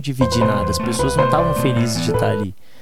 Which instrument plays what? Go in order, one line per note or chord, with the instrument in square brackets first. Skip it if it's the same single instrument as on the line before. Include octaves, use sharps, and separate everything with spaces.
[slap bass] E2 [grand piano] C5
[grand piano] B4
[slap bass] B2 A3 [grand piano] C5
[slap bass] E2
B2 A3
[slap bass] C2 [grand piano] B4
[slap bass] B2 A3 [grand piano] C5
[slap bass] C2 [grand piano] D5
[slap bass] B2 A3
A2
E3 B3
[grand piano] A4
[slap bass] A2 [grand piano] B4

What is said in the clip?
dividir nada, as pessoas não estavam felizes de estar ali,